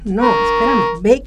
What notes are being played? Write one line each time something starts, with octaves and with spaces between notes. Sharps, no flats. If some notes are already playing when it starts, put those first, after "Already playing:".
A#4 C#6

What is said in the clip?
No, espérame, ve